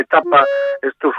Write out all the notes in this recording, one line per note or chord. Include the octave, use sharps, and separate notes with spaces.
D#5
F4
C#5